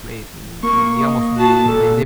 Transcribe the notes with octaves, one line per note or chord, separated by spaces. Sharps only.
A#3 C#6
D#5
F#4 A5
A#2 A4